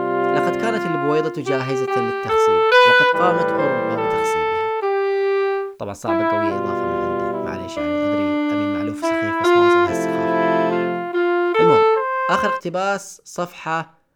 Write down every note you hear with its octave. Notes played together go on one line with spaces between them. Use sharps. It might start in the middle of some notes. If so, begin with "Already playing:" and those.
Already playing: C3 G3 F4
G4
G4
A4
B4
A2 E3 G3 B4
C5
A4
G4
E4
B2 G3 F4
E4
D4
E4
F4
C3 F3 A3 E4
F4
F4
A4
C5